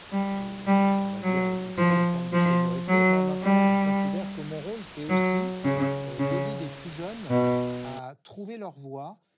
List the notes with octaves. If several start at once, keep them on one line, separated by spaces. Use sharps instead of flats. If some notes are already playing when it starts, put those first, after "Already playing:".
G3
G3
F#3
F3
F3
F#3
G3
F#3
C#3
C#3
B2